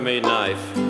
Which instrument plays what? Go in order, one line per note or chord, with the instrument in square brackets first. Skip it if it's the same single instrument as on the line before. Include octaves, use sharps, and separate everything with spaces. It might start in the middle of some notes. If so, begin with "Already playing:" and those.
[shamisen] E4 G4 C5